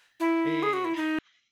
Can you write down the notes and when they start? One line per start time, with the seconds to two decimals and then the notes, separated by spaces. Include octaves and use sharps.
0.20 E4
0.63 G#4
0.73 F#4
0.85 E4
0.96 D#4